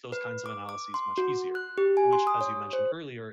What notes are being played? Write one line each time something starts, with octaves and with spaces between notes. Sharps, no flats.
B4
D6
D6
C6
F#4
F#6
G4
G#5
C6
D#6
C#5
C5